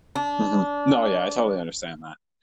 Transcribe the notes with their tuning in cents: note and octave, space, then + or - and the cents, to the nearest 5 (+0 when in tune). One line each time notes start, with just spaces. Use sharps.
D4 -25